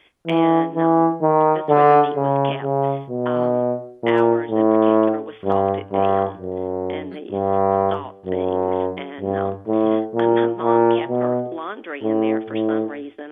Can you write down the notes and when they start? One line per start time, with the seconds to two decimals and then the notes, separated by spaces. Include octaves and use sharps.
0.27 E3
0.75 E3
1.22 D#3
1.69 D3
2.16 C#3
2.63 C#3
3.09 B2
4.03 A#2
4.50 A2
5.44 G2
5.92 G2
6.38 F#2
7.32 G2
8.26 F#2
9.21 G2
9.68 A2
10.14 A#2
10.61 A#2
11.09 B2
12.03 A2
12.50 A2